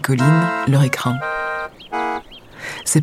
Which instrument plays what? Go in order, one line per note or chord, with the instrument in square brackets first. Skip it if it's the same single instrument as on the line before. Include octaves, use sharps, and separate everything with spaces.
[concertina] A3 E4 C5 F5 A#5 E6
C#5
F5
A#4 C5 D#5 G5
A#3 E4 G#4 F#5 G#5